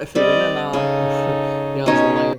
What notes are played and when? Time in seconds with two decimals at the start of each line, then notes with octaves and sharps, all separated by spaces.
0.15 G3 C4 D5 D#5
0.73 C#3 D#4 A4
1.86 B2 C#4 D#4 C#5